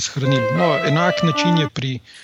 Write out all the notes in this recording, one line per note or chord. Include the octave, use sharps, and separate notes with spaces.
C5
E5
D5
D4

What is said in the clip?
shranili. No, enak način je pri